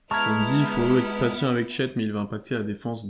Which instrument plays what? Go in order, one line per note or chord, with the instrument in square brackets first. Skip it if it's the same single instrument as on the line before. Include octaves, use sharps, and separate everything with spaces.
[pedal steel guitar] G#3 C#6 [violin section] B3 E4 [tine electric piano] A5 A#5 G#6 [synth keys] F6